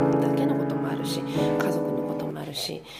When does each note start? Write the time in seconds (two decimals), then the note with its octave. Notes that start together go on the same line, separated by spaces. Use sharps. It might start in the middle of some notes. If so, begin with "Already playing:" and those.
Already playing: C#3 E3 A3 D4
1.35 D#3 G#3 B3 D4